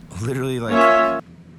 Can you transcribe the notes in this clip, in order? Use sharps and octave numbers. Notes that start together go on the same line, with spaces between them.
A#3 C#4 F4 C#5 E5